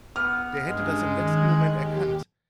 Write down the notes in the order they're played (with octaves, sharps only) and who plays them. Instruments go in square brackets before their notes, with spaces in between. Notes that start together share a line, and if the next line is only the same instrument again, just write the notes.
[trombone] B3 [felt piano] F6
[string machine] G2 C#4 D4 [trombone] G#3
[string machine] D#3 F#6 G#6
D#2 G4